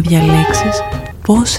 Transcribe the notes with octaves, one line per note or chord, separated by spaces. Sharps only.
G#4
G4
A5
G#4
D#5